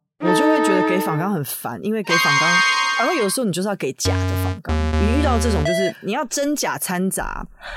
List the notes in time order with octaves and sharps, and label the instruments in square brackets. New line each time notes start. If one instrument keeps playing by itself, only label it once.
[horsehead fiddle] D#4 A4
[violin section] A#5 C6 C#6 D#6 G6 C7
[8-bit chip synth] F#2
D#2
D#2
E5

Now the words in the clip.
我就会觉得给访纲很烦，因为给访纲，然后有的时候你就是要给假的仿纲。你遇到这种就是你要真假掺杂，